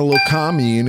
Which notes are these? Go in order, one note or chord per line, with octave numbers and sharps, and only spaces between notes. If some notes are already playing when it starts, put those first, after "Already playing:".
G5 G6